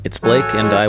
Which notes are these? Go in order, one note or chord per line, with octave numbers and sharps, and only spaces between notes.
F#3 A3 F#4 A4 C#5 G#5
E3 G#3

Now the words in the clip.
it's Blake, and I